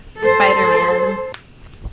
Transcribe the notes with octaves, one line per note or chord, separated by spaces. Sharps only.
A4 C5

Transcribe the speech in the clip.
Spider Man.